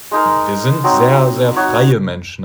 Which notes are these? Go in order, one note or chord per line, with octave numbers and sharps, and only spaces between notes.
G#3 D#4 A#4
F#3 C4 D#4
D#4 F#4 C#5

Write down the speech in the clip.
wir sind sehr, sehr freie Menschen.